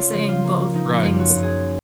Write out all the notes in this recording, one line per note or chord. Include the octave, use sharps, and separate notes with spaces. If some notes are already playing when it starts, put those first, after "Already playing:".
Already playing: C#3 F4
F3
F4
A#3
F3 D#4
F4
F#2
F#4
F#2
G#4